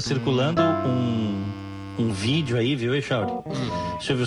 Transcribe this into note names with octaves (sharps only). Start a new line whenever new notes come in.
A#2
G2 E4 F4
F#3 A#3 B3
D#3 G3
A1 F2 D#5 B5